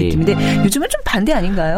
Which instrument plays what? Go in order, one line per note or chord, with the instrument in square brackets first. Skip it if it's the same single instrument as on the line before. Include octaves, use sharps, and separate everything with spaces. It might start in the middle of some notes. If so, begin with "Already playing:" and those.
[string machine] G#2 D#3 G#3 C4 F5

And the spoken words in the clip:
느낌인데 요즘은 좀 반대 아닌가요?